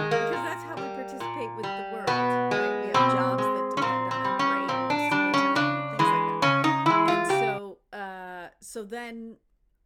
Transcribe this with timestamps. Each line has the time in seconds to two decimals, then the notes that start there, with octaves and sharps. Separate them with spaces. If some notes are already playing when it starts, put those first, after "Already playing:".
Already playing: D#3 G#3
0.11 A#3
0.33 A#2
0.77 G3
1.20 A#2
1.63 G3
2.07 B2 B3
2.51 G#3
2.94 B2 C4
3.38 G#3
3.77 C#4
3.82 A#2 C4
4.11 C4
4.24 G3
4.39 C#4
4.68 A#2 C4
4.90 D4
5.11 G3 D4
5.34 C#4
5.55 C#3 D4
5.99 E3 G#3
6.42 C#3 C#4
6.64 D#4
6.86 E3 G#3 E4
7.08 F4
7.29 C#3 G4